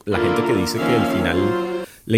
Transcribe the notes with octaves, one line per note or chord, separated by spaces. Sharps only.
D3 A#3 D4 E4 F4 A#4
D#3 F3 A#3 C#4 E5 F5
F#3 F4 C5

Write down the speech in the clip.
La gente que dice que el final le